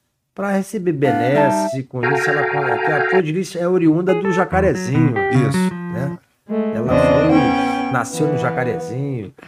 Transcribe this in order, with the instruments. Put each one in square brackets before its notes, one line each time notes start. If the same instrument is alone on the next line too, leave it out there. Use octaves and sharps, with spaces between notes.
[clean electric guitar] B3 D4 [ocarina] F5
[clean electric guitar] G3 D#4 A5 [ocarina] E5
[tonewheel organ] F#4 A4 F5 G5 G#5 A#5
[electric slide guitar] G#4
A4
E2
F#3
B2
G4
C#3
F#3
F3
[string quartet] G#3 A3
E2 C#3 C4 D4 C5 D#5
B3 C#4 G5
E3 B3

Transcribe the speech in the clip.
para receber benesses e com isso ela que a Floridilis é oriunda do Jacarezinho. Isso. Né? Ela foi nasceu no Jacarezinho